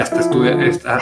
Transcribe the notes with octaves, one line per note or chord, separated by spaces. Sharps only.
F3 E4
D3
F3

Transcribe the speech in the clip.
hasta estudiar,